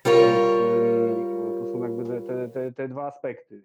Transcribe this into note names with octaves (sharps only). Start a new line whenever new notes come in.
G3 F4 A#4 C#5